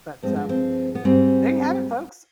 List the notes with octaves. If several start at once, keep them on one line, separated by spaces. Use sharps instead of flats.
G2 F3 G#3 C4
D4
C4
B3
G#2 G3 C4